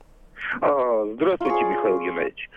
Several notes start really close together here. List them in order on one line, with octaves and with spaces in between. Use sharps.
F4 C#5 G#4 D5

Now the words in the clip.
А, здравствуйте, Михаил Геннадьевич.